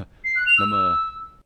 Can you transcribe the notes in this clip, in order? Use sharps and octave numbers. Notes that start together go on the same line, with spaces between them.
C7
F#6
F7
E6
E6